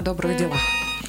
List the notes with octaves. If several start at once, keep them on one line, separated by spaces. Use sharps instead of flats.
B3
A#5 D#6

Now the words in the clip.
добрых делах?